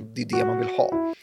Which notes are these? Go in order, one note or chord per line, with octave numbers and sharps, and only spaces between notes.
F#4
E4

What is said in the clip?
Det, det är det man vill ha.